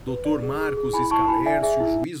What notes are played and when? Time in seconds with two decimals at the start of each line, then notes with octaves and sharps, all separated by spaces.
0.08 B4
0.25 D5
0.43 G#4
0.60 G#4
0.77 G#4
0.93 E4 G#5 B5
1.11 E4 A5 C#6
1.23 A5
1.28 E4 G#5 B5
1.46 D5 E5 G#5
1.63 G#4 E5 G#5
1.80 E4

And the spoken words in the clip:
Dr. Marcos Escalércio, juiz